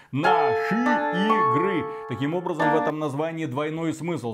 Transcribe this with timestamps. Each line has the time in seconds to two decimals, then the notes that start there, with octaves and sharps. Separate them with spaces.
0.24 A4 F5 G#5
0.86 D4
1.29 C#6
2.59 A#3 D4